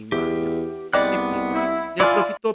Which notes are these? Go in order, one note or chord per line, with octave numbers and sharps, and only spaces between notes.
E2 G4
C2 G3 G#3 B3 D5 F#6
E4
E4 F4 D5 G#5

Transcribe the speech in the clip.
in bagno e Pietro ne approfittò